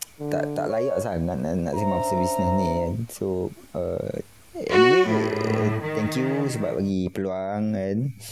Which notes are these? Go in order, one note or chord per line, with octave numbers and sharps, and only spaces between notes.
D3
C#5
C#4 D4 C5 E5 A#5
F#4
A2
D#3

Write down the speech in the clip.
tak tak layak sangat nak, nak sembang pasal bisnes ni kan. So uh, Anyway, uh, thank you sebab bagi peluang kan.